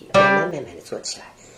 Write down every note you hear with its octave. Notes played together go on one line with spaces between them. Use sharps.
G3 D5